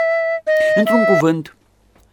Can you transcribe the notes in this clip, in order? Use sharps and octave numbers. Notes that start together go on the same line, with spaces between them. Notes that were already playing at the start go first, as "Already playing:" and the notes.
Already playing: E5
D#5
E5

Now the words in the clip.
Într-un cuvânt,